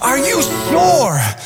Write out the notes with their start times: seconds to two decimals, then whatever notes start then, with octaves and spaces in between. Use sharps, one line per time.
0.06 E4
0.17 F#3 C#4
0.33 A2 C#4
0.50 A2 E4
0.67 F#3 E4
0.83 C#3 C#4